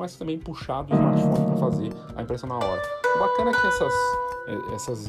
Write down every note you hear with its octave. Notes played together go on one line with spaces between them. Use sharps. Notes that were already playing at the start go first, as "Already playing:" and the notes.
A#2 D3 D#3 F#3 A3
D5
B4
B4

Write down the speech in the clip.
mas também puxar do smartphone para fazer a impressão na hora. O bacana é que essas, é, essas